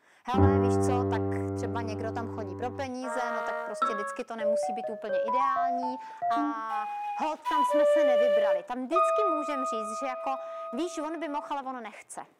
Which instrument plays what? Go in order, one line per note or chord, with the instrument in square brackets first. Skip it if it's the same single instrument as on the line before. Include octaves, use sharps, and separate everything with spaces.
[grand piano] G2 G3
[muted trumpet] A#3 [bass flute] D#5
[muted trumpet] C#5 [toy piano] E6
[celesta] D5
F#5
D#5
C#5
B5
C#6
F5
A5
F5
D4
[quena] G#5
B5
D5
[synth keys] E5 D#6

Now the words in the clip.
hele, víš co, tak třeba někdo tam chodí pro peníze, no tak prostě vždycky to nemusí být úplně ideální a hod, tam jsme se nevybrali. Tam vždycky můžeme říct, že jako, víš, on by mohl, ale ono nechce.